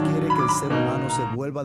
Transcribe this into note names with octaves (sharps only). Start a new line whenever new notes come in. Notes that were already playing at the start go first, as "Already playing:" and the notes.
Already playing: D#2 D#3 F#3 D4
B5
D6
B5
B2 A#3 D#4
A#5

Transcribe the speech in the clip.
quiere que el ser humano se vuelva